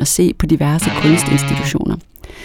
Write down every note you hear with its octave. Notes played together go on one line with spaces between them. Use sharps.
G#2
D3
G#3
A2
C#3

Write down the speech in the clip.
og se på diverse kunstinstitutioner.